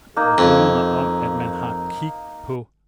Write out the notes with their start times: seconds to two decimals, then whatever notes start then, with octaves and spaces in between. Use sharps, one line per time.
0.16 A#3 D#4
0.38 F2